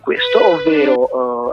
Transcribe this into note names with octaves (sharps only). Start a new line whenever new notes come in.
B4
D4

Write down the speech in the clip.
questo, ovvero